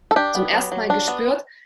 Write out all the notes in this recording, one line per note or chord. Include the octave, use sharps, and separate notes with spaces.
A4
D4 G4
B3
F#3
F#3
D4
B3